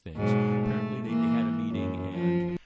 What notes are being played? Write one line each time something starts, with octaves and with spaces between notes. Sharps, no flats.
G#2 B2 F#3
A3
E3 A#3
F#2
F3